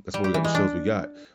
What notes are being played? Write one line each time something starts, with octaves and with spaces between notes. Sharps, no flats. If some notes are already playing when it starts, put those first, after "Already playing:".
G3
G4
E3
G#3
D4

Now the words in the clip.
That's why we got the shows we got.